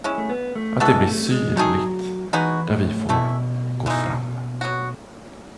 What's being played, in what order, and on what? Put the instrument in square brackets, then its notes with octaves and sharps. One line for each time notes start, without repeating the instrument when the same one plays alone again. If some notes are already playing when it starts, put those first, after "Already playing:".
[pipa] G#3 C#4 E4
[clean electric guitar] A3
B3
A3
[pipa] E3 B3 F#4 A4 [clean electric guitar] G#3
[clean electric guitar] A3
G#3
[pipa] D#3 A3 D#4 G#4 [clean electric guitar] F#3
[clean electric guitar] E3 [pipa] G#3 B3 D#4 F#4
[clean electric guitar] A2
[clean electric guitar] B2 [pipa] E3 A3 E4
[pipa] E3 G#3 D#4
F#3 B3 F#4